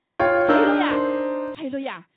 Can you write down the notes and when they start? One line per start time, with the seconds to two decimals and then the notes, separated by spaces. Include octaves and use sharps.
0.19 F4 C#5 G5
0.48 D4 D#4 A#4 E6 G6
0.91 C5